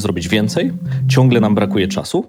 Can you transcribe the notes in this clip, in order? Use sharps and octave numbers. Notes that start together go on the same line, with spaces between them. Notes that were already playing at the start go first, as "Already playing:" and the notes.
F3
F3
F3
F3
F3
C3
C3
B3
G3
B3
G3
G3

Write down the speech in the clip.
zrobić więcej, ciągle nam brakuje czasu,